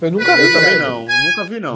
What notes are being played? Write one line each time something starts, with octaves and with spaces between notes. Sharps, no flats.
B4
G#5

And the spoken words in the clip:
Eu nunca vi, Eu também não, nunca vi, não.